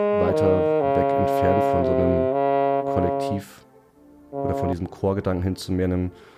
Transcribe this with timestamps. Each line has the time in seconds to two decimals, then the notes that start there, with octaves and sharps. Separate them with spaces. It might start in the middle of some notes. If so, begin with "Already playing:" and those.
Already playing: G#3
0.30 D#3
0.81 C#3
1.82 C3
2.32 C#3
2.82 C#3
4.33 C#3